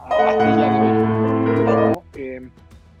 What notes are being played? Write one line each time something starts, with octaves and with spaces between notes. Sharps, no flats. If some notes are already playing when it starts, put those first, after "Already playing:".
D#5
A3 F#5
A2 F#5
A2
A3
A2
C4
A2 A#4
A#4
A2 D5
D#5